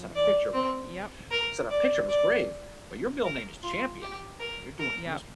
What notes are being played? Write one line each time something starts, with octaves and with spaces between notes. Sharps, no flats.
D5
C4
A#4
D5
D5
A#4
F4
G4
A#4
A#4